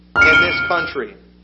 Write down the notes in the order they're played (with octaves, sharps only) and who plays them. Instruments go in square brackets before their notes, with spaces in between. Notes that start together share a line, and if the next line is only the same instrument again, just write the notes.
[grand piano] F6
C#7
D7
G7